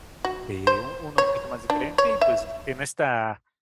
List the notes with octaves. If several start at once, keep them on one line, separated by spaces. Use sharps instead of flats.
F#4
C5
C#5
D4
C#5
E5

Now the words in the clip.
eh, uno un poquito más diferente. Y pues en esta